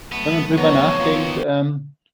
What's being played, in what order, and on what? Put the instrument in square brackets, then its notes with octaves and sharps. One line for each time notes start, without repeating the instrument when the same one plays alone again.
[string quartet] F#3 A3 [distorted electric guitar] B3
[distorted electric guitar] C3 A#5 [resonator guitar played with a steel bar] B3 [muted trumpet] C#5
[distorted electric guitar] D#3 A#3 [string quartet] F3 B3 [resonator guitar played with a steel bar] F4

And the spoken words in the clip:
wenn man darüber nachdenkt, ähm,